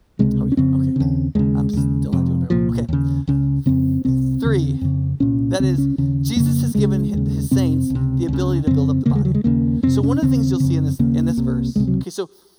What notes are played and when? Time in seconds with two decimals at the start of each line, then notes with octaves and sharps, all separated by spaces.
0.19 C#2 C3 G#3
0.52 C#4
0.57 F2 C#3 C4
0.96 D#2 C#3
1.35 D#2 C#3 G#3
1.73 D#2 C#3
2.12 F2 C3
2.50 C2 A#2 F3
2.88 D#2 C#3
3.27 C#2 C#3
3.66 F2 C#3 C4
4.05 C2 C3 C4
4.44 D#2 C#3
4.81 F2 C#3
5.20 C2 A#2 C#4
5.60 C#2 C#3 C4
5.78 C#4
5.98 D#2 C#3 C#4
6.36 F2 C#3 A#3
6.75 C#2 C#3 G#3
7.13 D#2 C#3
7.51 F2 C3 C4
7.90 C#2
7.95 C3
8.28 C#2 C#3
8.67 F2 C#3 C4
9.06 D#2 C#3 A#3
9.15 G#3
9.25 F#3
9.34 G#3
9.44 D#2 C#3 A#3
9.83 F2 C3 C4
10.03 C#4
10.22 D#2 C#3 C4
10.60 F2 C#3
10.99 D#2 C#3 A#3
11.37 C2 C3
11.76 C#2 C3 G#3
11.87 F#3